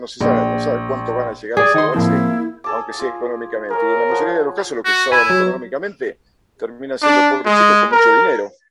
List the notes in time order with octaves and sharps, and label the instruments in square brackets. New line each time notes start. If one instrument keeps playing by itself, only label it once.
[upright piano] A#1
[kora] G#4 [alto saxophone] D5
[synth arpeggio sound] D#3 C6 [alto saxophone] D#4
[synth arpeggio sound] A2 F3 C4 [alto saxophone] A#3 [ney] E4
[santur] G#4 A4 D6
F4 G#5
[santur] G#4 C#5 [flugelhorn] A#4
[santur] F3 F#5
[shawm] F#4
[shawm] E4 [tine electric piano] G#5 B5
[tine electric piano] F#3
[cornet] D4
G#3
A#4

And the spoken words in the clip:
no se sabe, no sabe cuánto van a llegar a salvarse, aunque sea económicamente. Y en la mayoría de los casos, los que se salvan económicamente terminan siendo pobres chicos con mucho dinero,